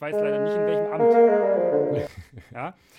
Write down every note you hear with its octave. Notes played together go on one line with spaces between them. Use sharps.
G#3
A#3
A#3
G#3
G3
F3
D3
D3